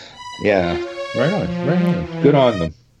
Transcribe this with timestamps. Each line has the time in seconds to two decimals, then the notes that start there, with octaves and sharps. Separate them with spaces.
0.11 B5
0.47 F4
0.81 C#5
1.37 F3
1.98 E3
2.30 D#5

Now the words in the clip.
yeah, right on, right on. Good on them.